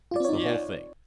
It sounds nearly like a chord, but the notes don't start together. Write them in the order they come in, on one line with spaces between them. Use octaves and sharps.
F4 D5 C4 C#5 D#4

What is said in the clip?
It's the Yeah. whole thing.